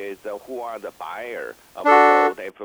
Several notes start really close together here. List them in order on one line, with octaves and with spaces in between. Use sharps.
D4 A4 F#4